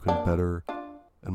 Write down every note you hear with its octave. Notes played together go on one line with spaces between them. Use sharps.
A#3 D4
D4 F4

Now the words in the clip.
can better and